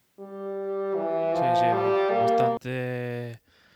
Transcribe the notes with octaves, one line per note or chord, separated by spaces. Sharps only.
G3
E3
F3
G3
A#3